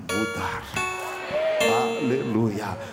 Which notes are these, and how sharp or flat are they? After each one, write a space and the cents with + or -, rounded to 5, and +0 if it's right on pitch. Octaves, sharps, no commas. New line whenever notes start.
A#4 +0 C#5 +35
F#4 +0 A5 -15
A#3 -30 A5 +0 C6 +0